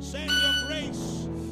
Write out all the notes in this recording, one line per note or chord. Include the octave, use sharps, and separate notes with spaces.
F#6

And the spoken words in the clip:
Send your grace.